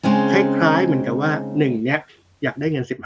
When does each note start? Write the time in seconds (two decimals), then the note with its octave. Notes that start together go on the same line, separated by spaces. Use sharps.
0.03 C#3 G#3 C4 C#4 D#4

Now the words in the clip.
คล้ายๆเหมือนกับว่าหนึ่งเนี้ยอยากได้เงิน